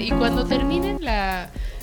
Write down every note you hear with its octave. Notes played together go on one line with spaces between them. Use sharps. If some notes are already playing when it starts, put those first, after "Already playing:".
Already playing: A2
F3 C#4
F3
C#2 C#4
F3